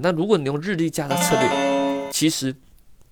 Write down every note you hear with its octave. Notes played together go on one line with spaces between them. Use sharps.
F3
D4
A3
D4
C#3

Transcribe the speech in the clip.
那如果你用日历价差策略，其实